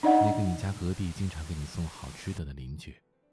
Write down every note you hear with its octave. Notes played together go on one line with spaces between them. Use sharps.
D4 D#4 D5 D#5 F#5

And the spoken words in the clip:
那个你家隔壁经常给你送好吃的的邻居。